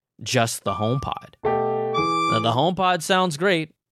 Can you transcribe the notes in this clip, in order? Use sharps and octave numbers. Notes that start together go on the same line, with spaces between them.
D6
B2 A3 G4
E3 G#4 D6